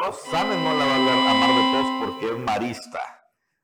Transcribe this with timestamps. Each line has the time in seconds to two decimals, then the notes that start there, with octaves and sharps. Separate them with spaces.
0.28 C4 B5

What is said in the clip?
va- ¿no? Sanen no la va a hablar amar de todos porque es marista.